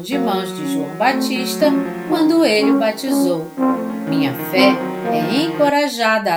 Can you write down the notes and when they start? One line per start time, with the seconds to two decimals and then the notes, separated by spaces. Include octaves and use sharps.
0.12 F#3 A#3
0.62 C#4
1.11 A3 C4
1.36 F#3
1.60 F3 C#4
1.85 F3
2.09 D#3 D#4
2.58 C#4
3.07 C#4
3.57 F3 C4
3.74 A3
3.90 C#4
4.06 D#3 C#4
4.23 F3
4.39 D#3
4.56 C4
4.81 F#3
5.04 F3 A#3
5.22 D#3
5.37 D#3
5.54 F3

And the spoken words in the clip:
de mãos de João Batista quando ele o batizou. Minha fé é encorajada